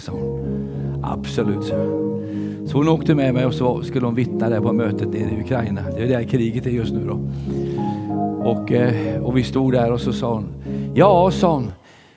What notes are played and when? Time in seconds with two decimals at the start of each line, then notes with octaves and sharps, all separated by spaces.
0.10 C#2 A#4
0.42 C#3 G#3
0.74 C#2
1.06 C#3 G#3
1.38 G#2 G#4
1.55 A#4
1.70 D#3 G#3 C#5
1.86 A#4
2.02 G#2
2.33 D#3 G#3
2.66 D#2
2.98 C#3 F3
3.30 D#2 A#4
3.61 C#3 F3
3.94 G#2
4.26 F3 G#3
4.57 G#2 A#4
4.90 F3 G#3
5.21 F2
5.54 C#3 G#3
5.85 F2 C#5
6.18 C#3 G#3
6.49 C#2
6.82 C#3 F3 G#3
7.13 C#2
7.46 C#3 F3 G#3
7.76 G#2 G#5
8.08 D#3 G#3 F5
8.41 G#2 D#5
8.73 D#3 G#3
9.04 C#2 C#5
9.37 C#3 G#3
9.68 C#2 A#4
10.00 C#3 G#3
10.32 C#2
10.65 C#3 G#3
10.96 C#2 A#4
11.29 C#3 G#3